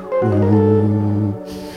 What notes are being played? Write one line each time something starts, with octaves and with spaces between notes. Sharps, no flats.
C5
F#4
D#4
A#4
A4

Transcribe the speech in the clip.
呜。